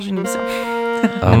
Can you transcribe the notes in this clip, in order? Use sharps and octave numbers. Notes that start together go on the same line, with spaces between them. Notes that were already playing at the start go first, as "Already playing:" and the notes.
G3
A#3 C5
A#4